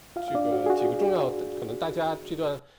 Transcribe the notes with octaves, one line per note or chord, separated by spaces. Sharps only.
F4 F5
F5
D4 D5
F#4
G#4
F#4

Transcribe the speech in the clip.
这个几个重要的，可能大家这段